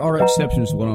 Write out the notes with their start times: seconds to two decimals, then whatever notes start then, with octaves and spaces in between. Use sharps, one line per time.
0.19 F#3 B4 D#5 F#5 A#5
0.37 F3
0.53 E3
0.69 D#3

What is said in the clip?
are exceptions to what I'm